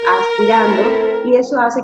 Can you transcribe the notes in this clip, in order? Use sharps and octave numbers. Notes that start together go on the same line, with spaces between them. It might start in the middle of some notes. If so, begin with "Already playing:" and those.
Already playing: A#4
A3 C4 E4 A4